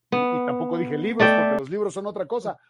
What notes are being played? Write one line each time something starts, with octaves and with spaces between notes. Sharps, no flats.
B3
A3 D5 E5 G5